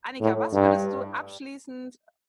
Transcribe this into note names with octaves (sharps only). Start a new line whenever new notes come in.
A2
G2